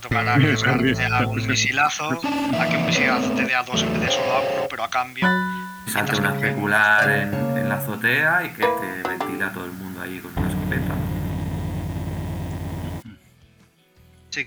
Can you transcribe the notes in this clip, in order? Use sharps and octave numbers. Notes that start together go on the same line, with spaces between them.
A1 A2
C#4 D4 A5
E3 F3 A#3 D#4 E5
A3 B3 C4 B4 C#5
E2 F#3 A3
G#4 C5 C#5 F5 G5
F#3 B5 F#6 A6
C#3
C#3 D5 F5
C#3 A#3 C#5 A5
A#3 E4 B4
F#3
D3 G4
G#1 F2 D3 F#3